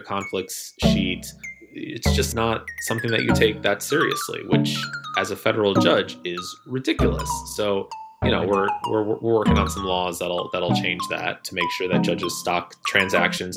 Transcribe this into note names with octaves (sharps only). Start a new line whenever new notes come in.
C#7
C2 C3 D#3 F#3 A3
C7
D#2 D3 G3 B6
A#6
A#6
A6
G#6
F#6
F#6
E2 C#3 F#3 B3 D#4 F6
D#6
C#6
D6
E6
C#3 F#3 A3 D4
E6
F6
F6
D#6
D6
A2 F#3 B3 D#4 D#6
D#6
C2 C3 D#3 G#3 B3 D6
B5
A#5
A5
E2 B2 F#3 A3
G#5
G#5
A#5
D#2 D#3 F#3 A#3 B5
C#6
D#6
C#6
C6
B2 G3 B3 D4
C6
B5
C#3 F3 G#3 B3 D#4
C6
C#6
B5
F3 G#3 C6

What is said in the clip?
conflicts sheet. It's just not something that you take that seriously, which as a federal judge is ridiculous. So you know, we're, we're we're working on some laws that'll that'll change that to make sure that judges' stock transactions